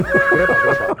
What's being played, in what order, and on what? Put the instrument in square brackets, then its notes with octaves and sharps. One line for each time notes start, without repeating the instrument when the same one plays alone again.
[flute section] C#5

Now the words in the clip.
κρέπα, κρέπα.